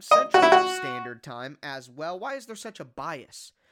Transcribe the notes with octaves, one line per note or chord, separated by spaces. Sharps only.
D#5
F#4
E4
F#4